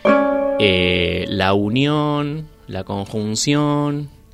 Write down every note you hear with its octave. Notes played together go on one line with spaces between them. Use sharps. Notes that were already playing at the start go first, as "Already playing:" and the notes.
C#4 C#5 D5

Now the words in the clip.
eh, la unión, la conjunción